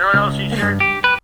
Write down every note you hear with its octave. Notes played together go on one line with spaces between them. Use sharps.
C#2
G2
G4
B4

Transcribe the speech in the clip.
know what else he said?